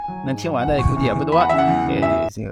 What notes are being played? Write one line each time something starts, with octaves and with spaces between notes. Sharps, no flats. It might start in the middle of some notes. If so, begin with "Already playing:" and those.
Already playing: G#5
F#3
G#2
F#3
E2 F#5
E3 C#6
E2
E3
E2 B5
F#5
C#3 E3 E5 F#5
E2
C#3 E3
E2 E5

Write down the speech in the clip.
能听完的估计也不多，也也